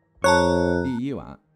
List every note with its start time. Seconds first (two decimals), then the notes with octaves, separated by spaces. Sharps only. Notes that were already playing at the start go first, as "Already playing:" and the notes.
0.24 F2 C#5 A5 A#5 F#6